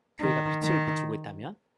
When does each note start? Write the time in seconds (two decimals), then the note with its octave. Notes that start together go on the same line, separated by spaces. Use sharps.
0.19 D#3
0.62 D#3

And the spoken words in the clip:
교회가 빛을 비추고 있다면